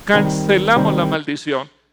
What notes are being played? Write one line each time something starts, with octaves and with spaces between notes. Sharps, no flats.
D#3 G3 C4
D#3 G3 C4